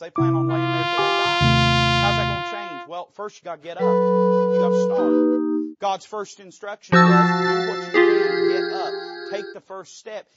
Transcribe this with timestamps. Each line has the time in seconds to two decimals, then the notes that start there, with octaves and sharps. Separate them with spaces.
0.16 C3 E4 D6
0.51 F4
0.98 G4 G#5 D6
1.41 D#2 C3 A3
3.79 F#3 A4 B4 B5
4.97 A#3 D#4 G4
6.92 F3 F#4 A5 E6 A6
7.94 F4 G4 G#4